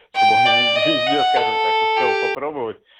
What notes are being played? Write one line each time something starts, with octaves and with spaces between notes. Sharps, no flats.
G5
D5
D#5
F#5
A4
G4